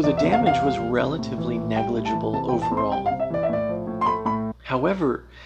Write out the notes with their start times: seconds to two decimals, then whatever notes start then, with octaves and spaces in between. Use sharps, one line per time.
0.04 E2 D5
0.17 E5
0.23 C3
0.32 F5
0.41 E2
0.46 F5
0.61 G3
0.80 E2
1.00 C3
1.19 A2
1.38 E3
1.57 A2
1.76 G3 G5
1.95 A2
2.05 A5
2.14 E3
2.33 C3 A5
2.49 G5
2.52 E3
2.62 A5
2.71 C4
2.77 C6
2.92 G3 G5
3.06 F5
3.11 C3
3.20 E5
3.30 E3 D5
3.43 E5
3.49 A2 D5
3.69 F3
3.87 A2
4.01 C6
4.06 A3 B5
4.25 A2 B5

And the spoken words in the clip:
the damage was relatively negligible overall. However,